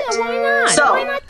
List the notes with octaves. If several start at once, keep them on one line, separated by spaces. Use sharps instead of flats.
A#3
B3
B3